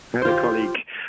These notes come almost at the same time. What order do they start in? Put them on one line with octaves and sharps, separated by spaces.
C5 F4 G4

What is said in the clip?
I had a colleague,